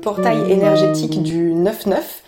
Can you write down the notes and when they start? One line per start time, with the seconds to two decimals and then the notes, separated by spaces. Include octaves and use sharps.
0.17 F#3 D5
0.30 D#3
0.43 F#3
0.63 D#3 D#5
1.08 D#3